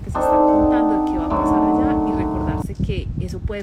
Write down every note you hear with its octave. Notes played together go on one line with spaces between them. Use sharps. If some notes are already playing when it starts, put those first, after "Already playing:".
C4 D4 D#4 A4
F#5
D3 D#3 F#3 A3